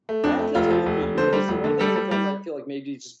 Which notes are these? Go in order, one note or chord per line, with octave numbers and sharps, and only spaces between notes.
A3
F2 D4
A3
F1 F4
F3
F1
F1
D3 C5
G3
F1
D3
G3 A4
G3
G3